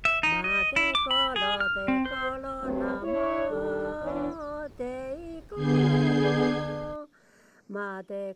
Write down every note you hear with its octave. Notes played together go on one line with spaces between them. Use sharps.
E5
D#4
D#5
E4
D6
B5
G#4
F6
C4
C5
D2 G2 F#3 C4
E4 C#5
D#3 G3 A4
E2 E3 C#4 D4
D3 B3 G#4 G6 G#6 C7